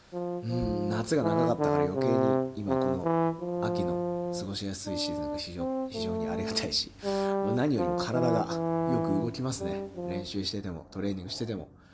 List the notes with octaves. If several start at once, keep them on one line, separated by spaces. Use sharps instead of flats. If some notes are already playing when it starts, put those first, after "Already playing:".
F3
F3
E3
D3
C3
C3
E3
F3
D4
C4
A3
G3
F3
E3
E3
G3
F3